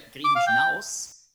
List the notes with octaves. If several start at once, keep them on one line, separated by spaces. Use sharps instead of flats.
D6
F5
G5